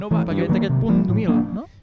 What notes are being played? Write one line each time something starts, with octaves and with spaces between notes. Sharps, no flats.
E3 A3
G2
D#3 F#3 A#3
C3
F3 A#3
A2
F#3 A#3 D4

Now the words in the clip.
No va, perquè jo- té aquest punt d'humil, no?